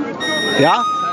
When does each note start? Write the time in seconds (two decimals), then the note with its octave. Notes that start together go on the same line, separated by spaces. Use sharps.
0.21 A#6
0.77 D#6